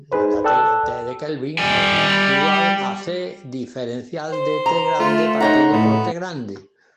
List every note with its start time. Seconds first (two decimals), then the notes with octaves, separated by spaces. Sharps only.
0.12 D#4 G#4 B4 C5
0.44 A4 D5 G5 A5 E6 F#6
1.58 G3 G#5
4.32 C5
4.66 A#5
5.00 A3 F4
5.40 D#4 C5 C#5 F#5 A#5
5.73 A2 A3 B3